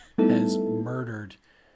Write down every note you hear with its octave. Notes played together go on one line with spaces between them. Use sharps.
G3 A3 B3 D#4 E4 A4